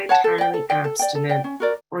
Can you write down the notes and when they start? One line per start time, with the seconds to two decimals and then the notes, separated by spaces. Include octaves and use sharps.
0.09 C#5 F#5 A5
0.24 A4
0.38 D5 G5
0.54 A4
0.69 D5 G5
0.84 A4
0.99 D5 G5
1.15 A4
1.29 D5 G5
1.44 C#4
1.60 F#4 A#4 D5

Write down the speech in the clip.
entirely abstinent or